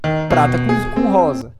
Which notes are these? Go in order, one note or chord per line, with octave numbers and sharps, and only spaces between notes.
D#3
B2
G#4
C4